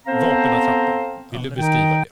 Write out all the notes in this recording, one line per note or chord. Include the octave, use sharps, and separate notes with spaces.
B3 C4 A4 C5 F5 A#5
D#3 D#4 G5